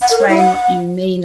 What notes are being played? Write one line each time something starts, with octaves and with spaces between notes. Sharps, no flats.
F#5
A#4
C#5
E4
F#5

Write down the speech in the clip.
explain what you mean